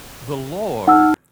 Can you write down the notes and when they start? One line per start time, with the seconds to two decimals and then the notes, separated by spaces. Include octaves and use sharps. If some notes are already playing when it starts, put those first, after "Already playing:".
0.88 D#4 F#5 A5 E6 F6